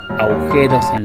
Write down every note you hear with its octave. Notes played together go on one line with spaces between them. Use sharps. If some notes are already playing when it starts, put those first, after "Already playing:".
Already playing: F6
E1
D#2
E1 C6
E1 A5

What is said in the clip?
agujeros en